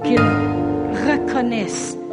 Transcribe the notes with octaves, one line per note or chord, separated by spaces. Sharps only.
G#1 E2 A#4 D#5 F5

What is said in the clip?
qu'ils reconnaissent